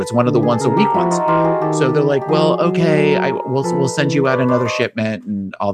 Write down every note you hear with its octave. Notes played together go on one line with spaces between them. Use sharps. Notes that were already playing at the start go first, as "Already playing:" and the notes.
Already playing: A4 B4
D3
G4
G#4
A4
C#3 G#4 A#4
G4 A4
F3 E4 F#4
D#4 F4
E3 F4 G4
F#4 G#4
D#3 G4 A4
G4
F3 F#4 G#4
F#3
G#4 A#4
F3 A4 B4
E3
D5
B4 C#5
C5 D5
C#5 D#5